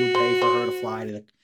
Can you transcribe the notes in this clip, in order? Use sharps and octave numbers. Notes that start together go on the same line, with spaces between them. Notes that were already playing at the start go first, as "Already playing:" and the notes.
Already playing: F#4
C5
C5